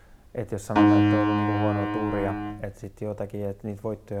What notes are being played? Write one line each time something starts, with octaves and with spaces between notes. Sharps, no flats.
G#2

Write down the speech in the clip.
että jos sanotaan, että on ollut niin huonoa tuuria, että sitten jotakin, että niitä voittoja